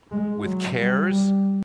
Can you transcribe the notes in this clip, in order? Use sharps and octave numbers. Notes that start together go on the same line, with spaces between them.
G#3
F#3
G3
G3